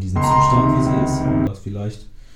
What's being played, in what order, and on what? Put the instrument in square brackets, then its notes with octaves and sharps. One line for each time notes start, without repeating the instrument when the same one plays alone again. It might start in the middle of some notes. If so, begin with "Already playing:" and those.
[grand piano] C#2 C6
A#5
C6
C3 D#3
C#2
C3 D#3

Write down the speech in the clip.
diesem Zustand, wie sie ist, um das vielleicht